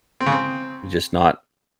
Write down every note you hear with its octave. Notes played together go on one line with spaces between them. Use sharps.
C4
C#3
C4